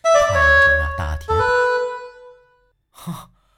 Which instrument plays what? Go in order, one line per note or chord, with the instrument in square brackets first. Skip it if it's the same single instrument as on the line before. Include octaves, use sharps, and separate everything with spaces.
[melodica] E5
D5
C#5
A4
B4